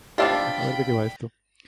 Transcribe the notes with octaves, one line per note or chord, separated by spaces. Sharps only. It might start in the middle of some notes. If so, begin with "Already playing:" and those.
F3 D4 F4 G4 D5 G5 B5 E6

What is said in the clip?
a ver de qué va esto.